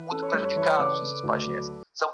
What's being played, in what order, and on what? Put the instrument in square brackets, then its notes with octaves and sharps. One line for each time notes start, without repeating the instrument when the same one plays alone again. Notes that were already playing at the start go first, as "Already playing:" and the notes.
Already playing: [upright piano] E3 [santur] B4
[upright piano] C#4 [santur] A4
[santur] C#5
[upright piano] G2 [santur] B4
[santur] C#5
[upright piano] E3 [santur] C#5
[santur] B4
[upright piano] C#3 [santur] D5
[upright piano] C#3
D2
F#3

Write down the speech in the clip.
muito prejudicados, esses pajés. São